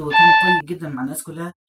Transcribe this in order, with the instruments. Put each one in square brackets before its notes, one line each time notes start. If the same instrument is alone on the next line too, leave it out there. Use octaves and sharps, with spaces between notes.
[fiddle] A5